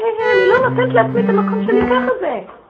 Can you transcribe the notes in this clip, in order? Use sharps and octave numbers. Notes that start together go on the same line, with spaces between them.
B4
C3
G3
B3